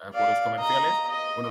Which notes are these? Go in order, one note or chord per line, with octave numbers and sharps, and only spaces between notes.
D5 F5
D#5 A#5
D#5